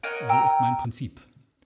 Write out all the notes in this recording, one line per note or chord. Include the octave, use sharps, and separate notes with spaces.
A#4 C#5 D#5 F#5
G5 A#5 E6